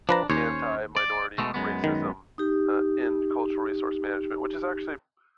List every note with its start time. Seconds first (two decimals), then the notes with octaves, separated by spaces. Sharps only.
0.09 F3 D4 B4 A#5
0.30 D#2 C#4 C5 C#5
0.97 D5
1.38 B2 G#3 A3
1.54 F#2 G#3 B3
1.84 D#3
2.38 D#4 G4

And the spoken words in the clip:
anti-minority racism uh, in cultural resource management, which is actually